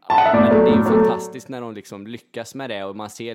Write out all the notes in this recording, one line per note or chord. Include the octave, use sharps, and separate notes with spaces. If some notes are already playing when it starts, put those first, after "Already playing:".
A5
F#5
E5
A2 D5
F#3 A3
A2
F#3 A3